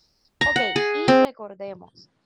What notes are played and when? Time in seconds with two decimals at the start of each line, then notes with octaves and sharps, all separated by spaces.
0.41 A#5
0.56 F#5
0.76 G#4
1.08 C4